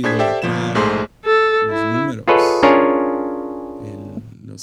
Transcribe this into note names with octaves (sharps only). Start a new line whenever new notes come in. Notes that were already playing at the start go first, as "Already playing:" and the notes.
A2 D4 G#4 C5 G#6 B6
G4 A4 C5 D5 E5 G5
G1 F3 B3 E7
A#1 G#2 A3 G#4 C5 C6
A4
E4
F4 G#4 A4 B4 C#5 D#5
C#4 D4 F4 G#4 A#4 C#5